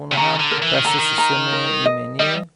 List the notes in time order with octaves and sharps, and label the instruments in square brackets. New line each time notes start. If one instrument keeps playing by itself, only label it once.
[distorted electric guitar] C3
[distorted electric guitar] C#3 [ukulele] A#5
[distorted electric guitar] D3
[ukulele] A#4
[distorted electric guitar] E3
D#3
[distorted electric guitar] D3 [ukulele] A#5
[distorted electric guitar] D#3
[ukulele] A#5
A#4
D#5
[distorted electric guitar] G3 [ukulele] D#5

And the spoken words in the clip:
اونو هم بسته سیستم ایمنی